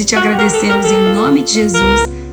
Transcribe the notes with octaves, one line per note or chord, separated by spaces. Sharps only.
F#4
A#4
A4
A#4
A4
A#4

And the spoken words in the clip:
e te agradecemos em nome de Jesus.